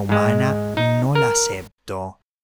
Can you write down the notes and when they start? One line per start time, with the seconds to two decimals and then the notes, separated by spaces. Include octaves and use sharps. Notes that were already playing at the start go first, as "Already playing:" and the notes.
0.09 G#2 G#3
0.77 D#4
1.15 A#4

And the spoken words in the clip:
humana no la acepto,